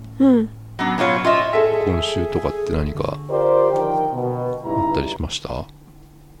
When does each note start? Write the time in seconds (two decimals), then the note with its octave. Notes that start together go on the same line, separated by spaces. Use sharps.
0.79 F#3 B3 D4
0.98 B2 F#3 F4 C#5
1.25 F4 D#5 E5
1.53 G#4 A4 E5
3.30 F4 G4 A#4 C5 D5
3.72 D#3 F3 A#4 G5
4.13 B2
4.64 C#2 G2 D#4 E4 A#5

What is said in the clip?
うん。今週とかって何かあったりしました？